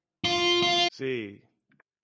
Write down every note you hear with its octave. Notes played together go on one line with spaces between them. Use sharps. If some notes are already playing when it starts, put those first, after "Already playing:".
F4
F4